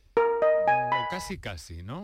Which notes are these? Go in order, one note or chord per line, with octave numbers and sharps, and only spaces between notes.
A#4
D#5
G#5
B5